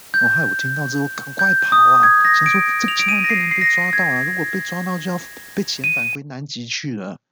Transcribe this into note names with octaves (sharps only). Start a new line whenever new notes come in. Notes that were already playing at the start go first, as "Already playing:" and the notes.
G6
G6
D#6
G#6
A#6
D7
F7
D7
D#7
A#6
C7
C7
A#6
G#6
D#7